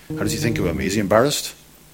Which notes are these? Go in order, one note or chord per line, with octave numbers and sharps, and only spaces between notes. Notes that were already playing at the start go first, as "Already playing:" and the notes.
D#3
G1
D#3
D#2
G3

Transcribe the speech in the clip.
How does he think about me? Is he embarrassed?